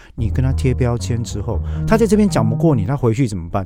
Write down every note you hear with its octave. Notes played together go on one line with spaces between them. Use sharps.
E1
D#2
F#2
C#2
D#2
D#3
B1
D#3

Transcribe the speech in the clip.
你跟他贴标签之后，他在这边讲不过你，他回去怎么办？